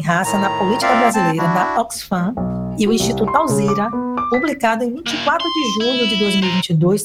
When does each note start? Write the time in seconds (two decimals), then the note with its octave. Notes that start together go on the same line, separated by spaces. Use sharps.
0.25 A2 D#3 A#5
0.82 C4 F4 A#4 D5 E5 F5
1.14 C4 A5
1.38 D4 E4 F#4
2.37 B1
2.86 F#4
3.00 C2
3.28 C6
3.49 C#3
3.68 D6
3.93 B3
4.17 D6
4.34 B6
5.06 A#3 E4
5.40 C6
5.80 E4
6.42 C5 A#5